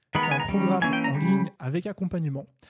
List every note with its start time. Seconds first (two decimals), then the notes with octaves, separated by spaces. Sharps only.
0.15 D#3 G#3 B3 B5
0.23 A#5
0.31 G#5
0.40 A#5
0.48 D#3 G3 C#4
0.81 E3 A#3 C#4 G#5
0.93 G5
1.04 A#5
1.14 C#3 G3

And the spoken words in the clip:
C'est un programme en ligne avec accompagnement